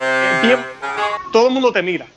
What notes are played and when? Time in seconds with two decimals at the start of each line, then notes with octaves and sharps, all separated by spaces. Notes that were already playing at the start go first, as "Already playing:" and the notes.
Already playing: C3
0.81 C#3
0.96 G#3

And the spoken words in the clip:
es bien, todo el mundo te mira.